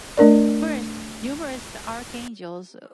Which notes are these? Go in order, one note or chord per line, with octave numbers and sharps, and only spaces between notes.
A3 D4 A#4 D5